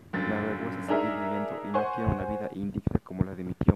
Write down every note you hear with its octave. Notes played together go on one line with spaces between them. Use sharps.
G1 F#2 A6
D4 D#4 G#4 A#4 E5
C5 F#5 G#5 C6 C#6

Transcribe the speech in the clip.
Me avergüenza seguir viviendo y no quiero una vida indigna como la de mi tío